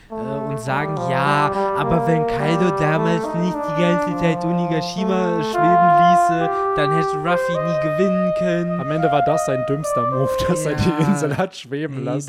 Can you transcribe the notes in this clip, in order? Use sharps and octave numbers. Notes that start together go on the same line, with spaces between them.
A3
G3
F3
G3
G3
A#3
G3
A3
D#4
D4
F3
A3
F4
G4
C5
D#5
D#5
F5
D#5
D5
C5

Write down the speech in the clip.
äh, und sagen, ja, aber wenn Kaido damals nicht die ganze Zeit Onigashima schweben ließe, dann hätte Ruffy nie gewinnen können. am Ende war das sein dümmster Move, dass er Ja. die Insel hat schweben lassen.